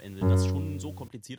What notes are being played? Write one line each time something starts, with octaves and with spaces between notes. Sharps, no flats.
F#2